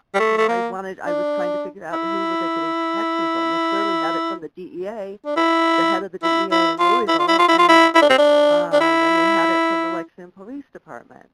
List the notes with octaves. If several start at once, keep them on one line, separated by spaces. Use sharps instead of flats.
G3
A3
A3
A#3
D4
E4
D4
E4
E4
E4
F4
E4
F4
E4
F4
E4
F4
E4
E4
D4
C4
D4
D4
E4